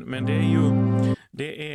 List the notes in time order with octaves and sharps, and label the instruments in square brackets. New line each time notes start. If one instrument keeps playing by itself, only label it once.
[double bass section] A2 G3 C4